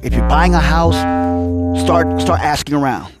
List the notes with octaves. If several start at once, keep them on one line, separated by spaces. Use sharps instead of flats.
A#1
F2